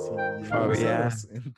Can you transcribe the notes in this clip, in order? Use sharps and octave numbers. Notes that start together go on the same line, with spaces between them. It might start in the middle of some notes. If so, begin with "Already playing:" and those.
Already playing: F2 D#3
G5
F2 D#3 F5
A4
A4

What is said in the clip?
si Fabián, ceros".